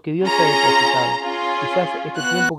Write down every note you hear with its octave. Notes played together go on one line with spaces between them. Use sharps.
C#4 F4 G#4 A#5
C#4 F4 G#4
B3 F#4 F#6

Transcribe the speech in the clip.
que Dios ha depositado. Quizás este tiempo